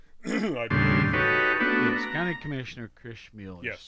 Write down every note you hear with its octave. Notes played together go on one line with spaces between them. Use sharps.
D#2 A2 C#3 G3 D4 C6
D#4 F#4 G4 A4 B4 C#5
A3 B3 D4 F#4
A#5